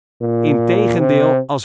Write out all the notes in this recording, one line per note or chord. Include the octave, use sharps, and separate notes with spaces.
A#2
C3